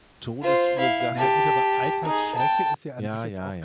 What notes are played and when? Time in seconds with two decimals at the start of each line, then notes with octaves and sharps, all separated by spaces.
0.43 F4 C5
0.78 E4 F5
1.18 G4 A5
2.05 D#4 G#4
2.35 G5 A5